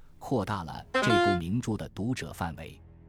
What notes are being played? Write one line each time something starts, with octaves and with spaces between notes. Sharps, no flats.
C4
G#3
F4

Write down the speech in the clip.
扩大了这部名著的读者范围。